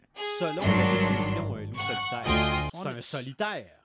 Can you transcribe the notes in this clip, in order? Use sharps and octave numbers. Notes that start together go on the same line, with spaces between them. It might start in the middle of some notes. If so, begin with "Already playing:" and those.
G#4
G#1 G2 D#3 F#3 D4 C6
F#5 C#6
D2 F4 D#5 G5 G#5 C6